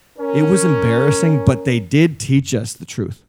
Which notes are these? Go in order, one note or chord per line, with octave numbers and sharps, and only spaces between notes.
C#4 A#4